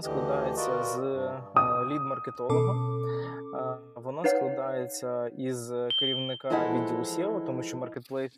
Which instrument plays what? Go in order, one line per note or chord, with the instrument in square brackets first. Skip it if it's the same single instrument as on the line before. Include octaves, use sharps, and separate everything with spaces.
[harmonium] D2 D3 E3 G4 D#5
F4 F#4 A#4 B4 D5 D#5
G2
[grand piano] D#6
[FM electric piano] B2 C#4 A4 D6
[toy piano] D#4 B4 C#5 F#5
[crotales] G7
[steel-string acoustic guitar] E3 F3 G#3 E4 A4 F#5